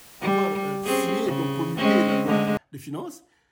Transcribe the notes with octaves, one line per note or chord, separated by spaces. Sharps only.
G3
C4 C#4 G#4
C#3
G#3 C4 C#4
D3 G#3